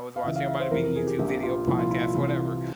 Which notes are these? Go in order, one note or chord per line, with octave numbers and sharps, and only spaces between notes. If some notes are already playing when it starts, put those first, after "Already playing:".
F5
C#2 C#3 E3 E5
F5
E5
C5
F2 C3 E3 A#4
A#4
G#4
G4
A#1 A#2 F3 A#3 G4
F4
C2 A#2 F3 E4
F4
E4
F4
C2 C3 E3 F4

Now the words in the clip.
was watching. It might have been YouTube video, podcast, whatever.